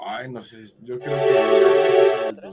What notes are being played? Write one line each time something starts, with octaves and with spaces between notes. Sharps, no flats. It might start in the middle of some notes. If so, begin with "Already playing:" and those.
F#4 G4 A4 C#5 E5